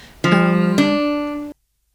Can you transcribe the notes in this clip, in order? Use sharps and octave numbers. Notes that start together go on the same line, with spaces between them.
F3
D4